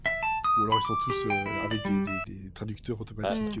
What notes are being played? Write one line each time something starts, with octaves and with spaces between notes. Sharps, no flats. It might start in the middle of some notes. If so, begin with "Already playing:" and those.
E5
A5
D#6
B5
D6
G4
G5
E4
D5
G3
E5